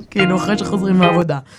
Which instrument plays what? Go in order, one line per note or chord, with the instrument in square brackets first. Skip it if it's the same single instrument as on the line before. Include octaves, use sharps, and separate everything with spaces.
[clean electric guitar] F2 F4 F5 [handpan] D#3
[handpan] E3 G4 G#4 [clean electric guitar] G3 D#5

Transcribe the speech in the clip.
כאילו, אחרי שחוזרים מהעבודה,